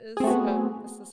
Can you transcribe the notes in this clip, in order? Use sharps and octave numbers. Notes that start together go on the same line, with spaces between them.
A3 B3 C4 F#4 G#4